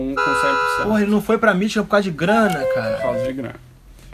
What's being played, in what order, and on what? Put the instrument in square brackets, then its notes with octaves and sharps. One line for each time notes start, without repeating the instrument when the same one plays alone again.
[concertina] G#4 B4 E6 F6
[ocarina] G#5
F#5
C5
C#5
E5
C5